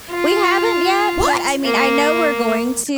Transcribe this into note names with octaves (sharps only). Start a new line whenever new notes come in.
F4
A#3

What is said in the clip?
We haven't yet, What? but I mean, I know we're going to.